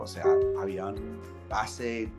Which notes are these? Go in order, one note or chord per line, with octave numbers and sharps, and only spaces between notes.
G4 D#5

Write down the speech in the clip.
O sea, habían hace